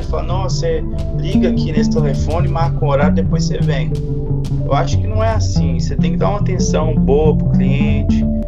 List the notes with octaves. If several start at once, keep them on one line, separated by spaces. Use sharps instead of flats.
C2
C3
D3
D2
D2
D3
D#2 A#3
D3
D3 A3
D3
D#2
C#3
C#3
C#3
F2 F#3
D3
E3
D3
D#3
D3
C#3
C#3
C#3
C#3
C#3
F#2
F#2
F#2
E2 E3
C#3
C#3 F3
C#3
B2 E3
C2 F#3
F3
B2
F3
C2
C3 F3
C3
F#3
C3
G#3
F2
D2 A3